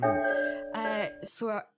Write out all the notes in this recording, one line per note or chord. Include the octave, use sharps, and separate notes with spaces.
D4 A4 C#5 E5 G5
C#5
D5
D5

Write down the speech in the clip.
Mm. Uh, så